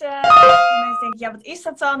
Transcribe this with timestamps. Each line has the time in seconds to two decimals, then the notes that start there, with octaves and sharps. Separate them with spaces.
0.24 F5
0.30 D#6
0.37 F5
0.43 C5
0.49 F5